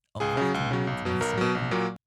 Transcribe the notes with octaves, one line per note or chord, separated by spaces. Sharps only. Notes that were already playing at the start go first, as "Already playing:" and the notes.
C#2 G#4
C#3 F#3
C#2
C#3 F#3
B1
B2 F#3
B1 A#4
B2 F#3
A#1
A#2 F#3 A#3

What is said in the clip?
Au revoir tout le monde. Merci beaucoup.